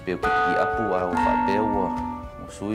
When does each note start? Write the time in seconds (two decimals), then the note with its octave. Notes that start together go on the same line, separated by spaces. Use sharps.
0.23 A4 F#5 D#6 F#6
1.13 B3 A5 A#5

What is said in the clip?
Bay o ki piki apu a o whapea ua o sui